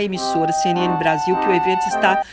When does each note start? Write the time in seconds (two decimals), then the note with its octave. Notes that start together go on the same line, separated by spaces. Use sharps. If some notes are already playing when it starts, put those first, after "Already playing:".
0.14 C4 G4 D#5 G5
0.73 G3 C4 D#4 F#4 F#5 A5
1.02 F#5 A5
1.31 C4 D#4 G4
1.90 A3 C4 G4 D#5 G5